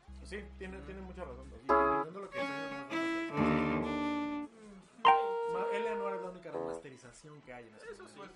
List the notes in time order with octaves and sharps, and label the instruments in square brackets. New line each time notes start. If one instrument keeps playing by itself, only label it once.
[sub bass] C2
[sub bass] B1 [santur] C#4 E4 G#4
[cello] C#4 C#5
E4
D#2 D3
D4
[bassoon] A#4 [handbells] G5 A#5 C6
[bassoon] E2